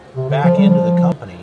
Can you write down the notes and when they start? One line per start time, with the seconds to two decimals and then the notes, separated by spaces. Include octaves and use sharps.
0.15 C3
0.29 D3
0.44 F3
0.58 G3
0.70 F3